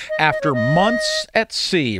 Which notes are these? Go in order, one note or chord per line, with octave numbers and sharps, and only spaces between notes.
D#5
D#5
C#5
D#5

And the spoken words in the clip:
after months at sea.